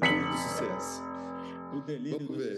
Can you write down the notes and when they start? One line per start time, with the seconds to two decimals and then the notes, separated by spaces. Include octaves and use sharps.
0.02 F1 B6 C#7 F#7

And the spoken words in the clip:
futuro do sucesso. O delírio Vamos do ver.